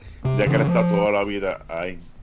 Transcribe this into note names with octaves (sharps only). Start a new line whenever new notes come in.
C3
C#3 E3 C#4
F3